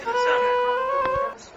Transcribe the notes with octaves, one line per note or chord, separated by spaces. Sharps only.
A#4
B4
C5
C#5
C5
C#5